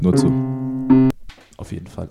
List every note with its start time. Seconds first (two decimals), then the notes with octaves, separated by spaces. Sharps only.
0.13 C#3
0.18 C3
0.90 C3